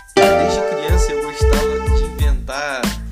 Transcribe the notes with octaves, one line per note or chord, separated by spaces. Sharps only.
G4 A4 D5 F5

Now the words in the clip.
Desde criança eu gostava de inventar